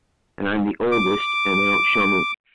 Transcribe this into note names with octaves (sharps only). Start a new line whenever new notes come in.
D6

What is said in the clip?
and I'm the oldest, and they don't show me